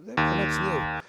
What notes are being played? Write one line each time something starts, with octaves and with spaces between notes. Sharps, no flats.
D#2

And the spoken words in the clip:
זה מבחינת צניעות.